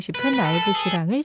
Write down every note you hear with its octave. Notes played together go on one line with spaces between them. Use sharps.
B4
B4
A4
G#4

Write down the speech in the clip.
싶은 라이브 실황을